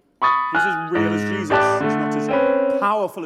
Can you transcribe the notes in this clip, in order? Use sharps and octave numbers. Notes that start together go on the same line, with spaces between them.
B5 C#6 D#6 A6
G#5 F6 F#6
G#2
A1 G4 D5 A5 F#6
D3 A3
C4 C#4 B4